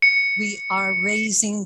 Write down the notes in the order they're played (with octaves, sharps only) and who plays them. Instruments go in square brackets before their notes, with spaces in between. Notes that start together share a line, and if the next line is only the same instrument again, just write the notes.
[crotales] C#7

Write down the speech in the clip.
we are raising